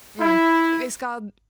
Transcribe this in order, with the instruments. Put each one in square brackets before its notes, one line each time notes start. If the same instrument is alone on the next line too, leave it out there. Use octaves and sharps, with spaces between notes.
[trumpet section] E4